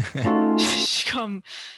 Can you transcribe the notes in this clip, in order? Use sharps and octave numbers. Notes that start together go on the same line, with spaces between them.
A3 C#4 D#4 F4 F#4 A4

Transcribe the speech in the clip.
je suis comme,